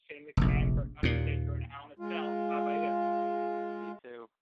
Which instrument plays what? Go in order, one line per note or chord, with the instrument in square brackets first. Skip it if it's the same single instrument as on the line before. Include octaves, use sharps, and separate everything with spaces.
[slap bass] F1 A#1
D#2 A#2
[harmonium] G#3 F4